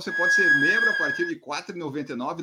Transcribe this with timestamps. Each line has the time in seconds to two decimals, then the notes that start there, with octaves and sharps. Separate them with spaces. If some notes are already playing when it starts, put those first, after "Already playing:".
0.12 G#6